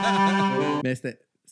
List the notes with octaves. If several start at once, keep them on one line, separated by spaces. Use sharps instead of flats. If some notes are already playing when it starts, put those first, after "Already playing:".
Already playing: G3
C3
D3